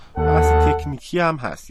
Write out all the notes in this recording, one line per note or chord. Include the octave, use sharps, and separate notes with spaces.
D#2 A4 F#5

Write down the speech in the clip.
بحث تکنیکی هم هست.